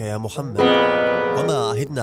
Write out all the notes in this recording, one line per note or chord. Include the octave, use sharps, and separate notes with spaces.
F2 A#2 B3 G#4 B4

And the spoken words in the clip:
يا محمد وما عهدنا